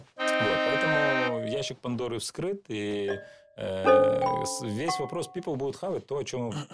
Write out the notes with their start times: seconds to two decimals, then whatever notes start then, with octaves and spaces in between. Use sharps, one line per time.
0.19 C4 D#4 D#5 G5
3.08 D5 D#5
3.84 C#4 D4 A4 C5 D#5
4.22 G5 B5
4.88 F#5 C#6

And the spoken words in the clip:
Вот, поэтому ящик Пандоры вскрыт, и весь вопрос people будут хавать то, о чем